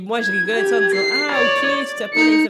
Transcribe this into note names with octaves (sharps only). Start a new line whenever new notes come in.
G#6
G4 G#6
C7
C#5 D5
D5
D#4 C#7